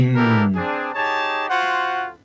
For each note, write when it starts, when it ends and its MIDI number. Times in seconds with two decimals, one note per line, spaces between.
0.16 0.44 59
0.16 0.44 62
0.16 0.44 64
0.16 0.44 67
0.16 0.44 69
0.16 0.44 70
0.55 0.90 60
0.55 0.90 62
0.55 0.90 68
0.94 1.48 63
0.94 1.48 67
0.94 1.48 68
0.94 1.48 73
0.94 1.48 81
1.48 2.08 65
1.48 2.08 66
1.48 2.08 72
1.48 2.08 78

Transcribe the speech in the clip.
Mm,